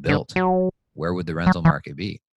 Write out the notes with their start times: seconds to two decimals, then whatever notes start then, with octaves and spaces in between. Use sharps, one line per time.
0.09 D3
0.36 F#3
1.46 F#3
1.65 E3